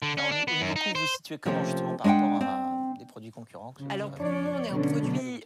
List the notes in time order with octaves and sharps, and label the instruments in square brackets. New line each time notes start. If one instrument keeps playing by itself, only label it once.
[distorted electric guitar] D3
C#4
D4
B3
F#2
D#4
C5
[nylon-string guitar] C3 F3 A3 A#3 C#4 F4
G#3 D4 D#5 F#5 G5
C4
[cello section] C#3
F2 C#5 D5
B2 D3 F#3 C#4 D4